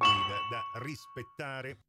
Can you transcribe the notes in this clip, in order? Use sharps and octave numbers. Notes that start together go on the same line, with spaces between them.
C#6 E7 F#7